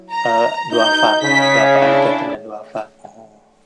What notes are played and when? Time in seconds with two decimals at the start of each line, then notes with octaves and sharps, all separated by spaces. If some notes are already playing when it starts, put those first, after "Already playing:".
0.11 A#5
0.72 D#4 G6
1.22 C#3 B6
1.79 D4 E4